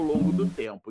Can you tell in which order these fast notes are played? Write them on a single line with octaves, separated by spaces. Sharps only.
A3 C#4 F#3 F3